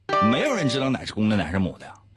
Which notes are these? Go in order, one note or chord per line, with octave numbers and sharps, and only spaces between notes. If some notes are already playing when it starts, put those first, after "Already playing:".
G4 D5